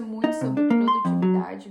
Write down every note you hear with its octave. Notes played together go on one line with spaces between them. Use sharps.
D#4
C3
D4
A#3
C6
F2
F#3